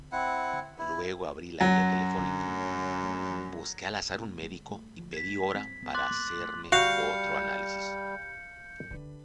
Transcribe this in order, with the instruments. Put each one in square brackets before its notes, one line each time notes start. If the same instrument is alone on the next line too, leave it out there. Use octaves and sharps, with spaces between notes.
[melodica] C4 E4 F#5
E4
[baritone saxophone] F#2 [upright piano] F#3
[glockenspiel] G#6 B6
C6 D6 F#6 A6 F#7
[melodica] G3 [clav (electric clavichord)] F#4 [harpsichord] F5 [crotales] G6 C#7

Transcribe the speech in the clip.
Luego abrí la guía telefónica. Busqué al azar un médico y pedí hora para hacerme otro análisis.